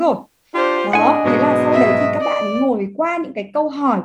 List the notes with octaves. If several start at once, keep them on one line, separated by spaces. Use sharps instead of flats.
D4 F4 G4 C5
A2 D4 D#5 F#5 G#5
G#2 B2 F#3 G#3
E5
D5